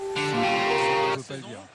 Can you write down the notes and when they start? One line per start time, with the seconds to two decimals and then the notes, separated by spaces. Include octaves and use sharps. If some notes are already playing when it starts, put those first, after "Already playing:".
Already playing: G4 A4
0.16 D3
0.33 A#2 F4
0.43 C#3 G4
0.70 A#4